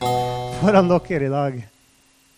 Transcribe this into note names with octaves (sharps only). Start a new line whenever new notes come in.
B2 D#5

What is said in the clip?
foran dere i dag